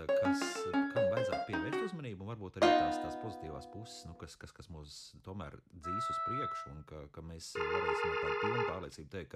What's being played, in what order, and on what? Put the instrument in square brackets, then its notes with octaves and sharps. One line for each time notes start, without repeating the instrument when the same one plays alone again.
[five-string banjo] C#5
C#4
F4
A4
C#4
C#5
C5
F5
D#4
F#4
B3 D#4 F4 D#5
[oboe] E5
[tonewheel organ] G#4 A#4 A5 C6 D#6 F6